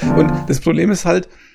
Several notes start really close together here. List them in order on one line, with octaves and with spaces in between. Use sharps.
E2 D3 F3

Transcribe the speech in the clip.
Und das Problem ist halt,